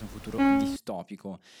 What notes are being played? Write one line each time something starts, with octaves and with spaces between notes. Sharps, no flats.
C#4